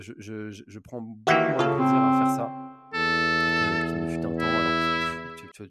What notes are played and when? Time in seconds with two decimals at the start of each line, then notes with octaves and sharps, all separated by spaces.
1.27 D#3 E3 A#3 F#4 G4 E5
1.59 C#3 F4 A4
1.78 C4
2.94 E2 A4
4.38 E4